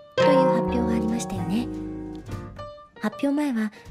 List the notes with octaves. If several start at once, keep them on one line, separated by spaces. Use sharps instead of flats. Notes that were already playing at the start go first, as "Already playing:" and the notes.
D#3 F#3 C5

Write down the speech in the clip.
という発表がありましたよね。発表前は